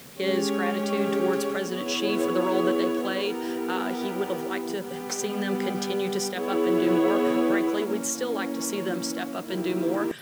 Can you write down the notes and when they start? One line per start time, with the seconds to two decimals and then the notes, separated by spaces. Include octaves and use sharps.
0.18 G#3 C#4 G4 C#5
1.72 B3 E4 G#4 C#5
3.27 B3 E4 G4 A#4
4.81 G3 B3 G4
6.36 B3 E4 G#4 C#5
7.90 E3 A#3 C#4
9.45 D#3 A#3 E4 G4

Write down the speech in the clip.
his gratitude towards President Xi for the role that they played. Uh, he would have liked to have seen them continue to step up and do more. Frankly, we'd still like to see them step up and do more.